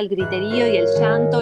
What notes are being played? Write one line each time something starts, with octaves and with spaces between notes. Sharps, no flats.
G#2 E3 F#6
F4 F#4 A#4 C#5 F5
D#3 G#3